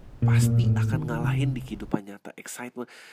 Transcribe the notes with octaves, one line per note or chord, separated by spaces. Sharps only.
A#2
A#2
A2
D#3
C3